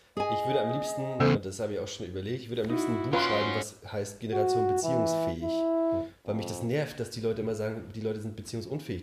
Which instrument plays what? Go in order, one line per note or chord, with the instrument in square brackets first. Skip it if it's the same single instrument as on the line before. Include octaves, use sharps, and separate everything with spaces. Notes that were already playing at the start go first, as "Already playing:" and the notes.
[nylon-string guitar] G#4 G#5 [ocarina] D#5
[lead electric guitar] E2 C#3 [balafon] B3 A4 C5
[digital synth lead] D#4 [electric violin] E4 F#4
[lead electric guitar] C#4 F#4 [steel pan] F4 B4 [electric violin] G5 C6
[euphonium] F#4
E3
E4
F2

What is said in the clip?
Ich würde am liebsten, und das habe ich auch schon überlegt, ich würde am liebsten ein Buch schreiben, was heißt Generation beziehungsfähig. Ja. Weil mich das nervt, dass die Leute immer sagen, die Leute sind beziehungsunfähig.